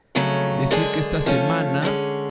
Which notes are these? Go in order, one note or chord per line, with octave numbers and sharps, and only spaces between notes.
F2 C#3 F#3 A3 C#4
F#2 D3 G#3 D4 G#4
F3 A3 C#4 F4 A4
D3 G#3 C#4